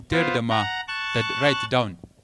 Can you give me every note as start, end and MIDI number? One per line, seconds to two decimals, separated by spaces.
0.12 0.35 59
0.12 0.35 65
0.12 0.35 72
0.50 0.81 78
0.50 0.81 82
0.88 1.65 81
0.88 1.65 85
0.88 1.65 90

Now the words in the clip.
tell them uh, that write down